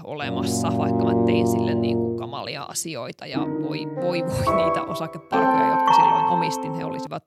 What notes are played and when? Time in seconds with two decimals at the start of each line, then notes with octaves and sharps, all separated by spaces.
0.22 F#2 A#2
3.33 D3 D#3 D#4
3.97 C4
4.47 E4 G4 B4 D5 C#6
5.32 C4 A4 G5
5.88 A#5 C#6